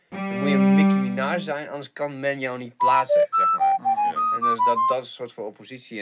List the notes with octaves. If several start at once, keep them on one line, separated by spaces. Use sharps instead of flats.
G3
B5
D5
E6
G5
G5
G#5
D#6
D6
B5
C6